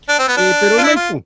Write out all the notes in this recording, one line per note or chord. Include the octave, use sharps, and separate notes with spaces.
D4
C4
B3
D4
F4
E4
F4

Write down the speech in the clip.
eh, pero en Maipú.